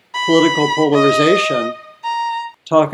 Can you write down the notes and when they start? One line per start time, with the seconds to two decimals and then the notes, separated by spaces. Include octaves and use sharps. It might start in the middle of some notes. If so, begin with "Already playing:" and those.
0.14 B5
0.94 D#5
2.04 A#5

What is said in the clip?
political polarization talk